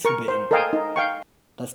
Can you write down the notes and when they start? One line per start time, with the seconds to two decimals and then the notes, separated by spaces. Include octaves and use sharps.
0.05 A#4 C#6
0.28 C5
0.51 A4 A#4 D#5 F5 G5 G#5
0.73 D#4
0.96 F5 G5 C#6